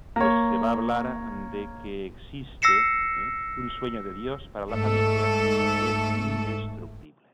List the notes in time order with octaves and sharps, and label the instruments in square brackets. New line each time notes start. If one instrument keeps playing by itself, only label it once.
[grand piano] A#3 C#5
[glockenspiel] E6 A#6 C7 C#7 E7
[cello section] G#2 A3 A4